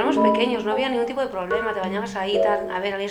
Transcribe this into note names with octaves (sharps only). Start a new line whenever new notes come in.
C#4 G4 A#4
A3 A4 D#5 B5
C5 G5 A5
A4 A#4 C#6 F#6
G3
F#4 A#4 C#5 E5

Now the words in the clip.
éramos pequeños no había ningún tipo de problema, te bañabas ahí y tal. A ver, alguien